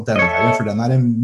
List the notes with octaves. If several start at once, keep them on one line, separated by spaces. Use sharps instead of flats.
A4 C#5 D#5 E5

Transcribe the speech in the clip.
av denne, eieren. for den er en,